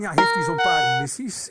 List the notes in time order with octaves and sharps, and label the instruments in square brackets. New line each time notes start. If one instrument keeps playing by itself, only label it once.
[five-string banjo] A#4
[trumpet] F#5